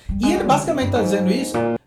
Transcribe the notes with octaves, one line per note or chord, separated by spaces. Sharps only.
G3
G#3
G3
C#3
C3
G2
G#2
A#2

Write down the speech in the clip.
E ele basicamente está dizendo isso